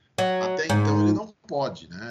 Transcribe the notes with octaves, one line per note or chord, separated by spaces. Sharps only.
F#3
G#2